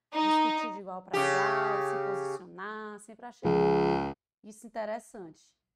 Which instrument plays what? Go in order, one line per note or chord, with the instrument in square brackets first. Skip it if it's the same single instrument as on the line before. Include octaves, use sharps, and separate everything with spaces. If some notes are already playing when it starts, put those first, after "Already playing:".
[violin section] D#4
[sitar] C#3 G4
[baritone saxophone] C#2 [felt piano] F3 [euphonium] G#4